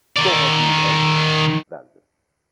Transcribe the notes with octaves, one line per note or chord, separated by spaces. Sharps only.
D#3 D5